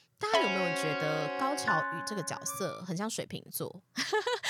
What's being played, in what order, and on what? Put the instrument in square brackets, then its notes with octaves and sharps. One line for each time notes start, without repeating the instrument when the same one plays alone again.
[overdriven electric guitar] C#4 [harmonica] F#4 C5 [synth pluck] E5 B5
[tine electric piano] C6 F#6 A6
[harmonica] D6